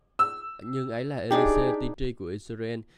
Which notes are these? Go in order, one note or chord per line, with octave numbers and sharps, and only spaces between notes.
E6
D4 D#4 G4 G#4 D5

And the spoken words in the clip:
nhưng ấy là Elise tiên tri của Israel,